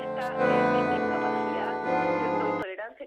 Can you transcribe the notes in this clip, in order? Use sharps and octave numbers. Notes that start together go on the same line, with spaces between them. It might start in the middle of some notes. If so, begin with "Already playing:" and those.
Already playing: F2 D3 A3 C4 C5
B3 B4
E2 B2 A3 D4
G#2 F3 B3 D4 F4
F4
G#3 G#4